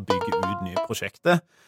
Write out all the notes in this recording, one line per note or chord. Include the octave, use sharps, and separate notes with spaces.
B4
A#4
A#4
F4
E4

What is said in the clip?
bygge ut nye prosjekter.